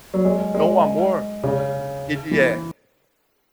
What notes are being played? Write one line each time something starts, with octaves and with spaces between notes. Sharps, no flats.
F#3
G#3
G#3
C#3
E3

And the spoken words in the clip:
Então, o amor, ele é